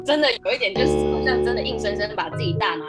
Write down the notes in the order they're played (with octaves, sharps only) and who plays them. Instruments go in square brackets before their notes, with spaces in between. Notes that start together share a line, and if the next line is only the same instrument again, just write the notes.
[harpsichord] D2
[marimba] F#4
G#2 C3 D#3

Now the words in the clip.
真的有一点就是好像真的硬生生把自己大脑。